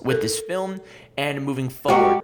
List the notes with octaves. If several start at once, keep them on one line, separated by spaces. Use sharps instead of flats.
A4 A#4
G3 G#3 F#4 D#5 A#5